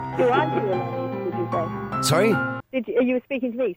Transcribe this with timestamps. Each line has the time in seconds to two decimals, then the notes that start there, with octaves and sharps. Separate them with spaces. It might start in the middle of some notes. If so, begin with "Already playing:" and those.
Already playing: C2 A#5
0.13 E3
0.33 C3 G#5
0.52 A#3
0.72 A#2 G5
0.93 C4
1.12 G3
1.32 A#2
1.52 C#2 C#6
1.72 G3
1.92 C3 E6
2.12 C4
2.32 A#2 F6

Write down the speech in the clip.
Do I feel any? Did you say? Sorry? Did you, you were speaking to me?